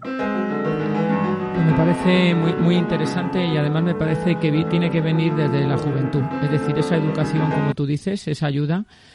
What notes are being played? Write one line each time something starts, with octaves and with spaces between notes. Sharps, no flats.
C4
G#3
F#3
D3
D#3
G#2
E3
G2
F#3
B2
C3
F2
B2
E2
G3
D3
F#3
A#2
G#3
B2
C#3
F2
B3
F#3
D3
G2
A3
E3
G#3
E3
D3
F2
G3
E3
F3
A2
F3
D3
D#3
C3
C#3
F#2
C4
A3
D3
F2
G3
D#3
C#3
F2
G#3